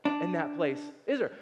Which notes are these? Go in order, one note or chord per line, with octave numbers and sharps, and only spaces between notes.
D4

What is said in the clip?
in that place, is there?